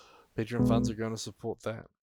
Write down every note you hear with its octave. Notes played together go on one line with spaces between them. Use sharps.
C2 B2 G#3 B3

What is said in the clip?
Patreon funds are going to support that.